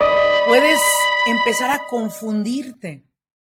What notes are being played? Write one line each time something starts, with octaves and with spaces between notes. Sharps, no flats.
D5 D#5 B5